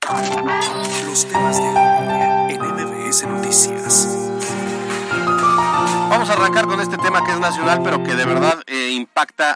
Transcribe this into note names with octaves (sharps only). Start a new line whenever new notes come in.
C3 G3 G5
A5
A#5
C3 G3
C3 G3 A#5
A5
G5
C3 G3 G5
A5
G5
A#2 G3 D#6
A#2 G3
A#2 G3
A#2 G3
A#2 F3 F6
D#6
D6
A#5
A#2 F3 A5
A#2 F3 C6
A#2 F3 C6
C6
A#5
A5
C3 F3
C3 F3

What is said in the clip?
Los temas de hoy en MBS Noticias. Vamos a arrancar con este tema que es nacional, pero que de verdad eh, impacta